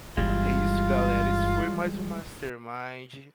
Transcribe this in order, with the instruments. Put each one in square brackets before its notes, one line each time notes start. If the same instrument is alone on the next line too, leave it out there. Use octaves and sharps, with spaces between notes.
[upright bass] G1 G2 [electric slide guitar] E3 G3 G#3 [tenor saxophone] F4